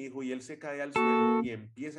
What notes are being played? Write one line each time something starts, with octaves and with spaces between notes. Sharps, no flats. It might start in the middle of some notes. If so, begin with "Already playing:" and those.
A#3 F#4 A4